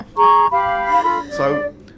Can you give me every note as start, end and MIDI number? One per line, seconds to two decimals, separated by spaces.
0.17 0.45 68
0.17 0.45 82
0.17 0.45 85
0.52 1.00 67
0.52 1.00 77
0.52 1.00 83
1.03 1.19 65
1.03 1.19 69
1.03 1.19 83
1.28 1.65 74